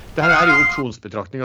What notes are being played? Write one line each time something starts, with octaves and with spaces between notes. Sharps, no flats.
F5
F#5
D#6
F5
C6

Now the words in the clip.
Det her er jo opsjonsbetraktning.